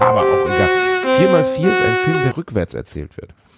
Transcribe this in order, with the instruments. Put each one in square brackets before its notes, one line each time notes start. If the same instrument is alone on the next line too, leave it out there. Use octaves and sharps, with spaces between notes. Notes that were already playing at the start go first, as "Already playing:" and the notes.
Already playing: [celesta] C5 F#5 C6
[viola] G4
F#4
C4
F#4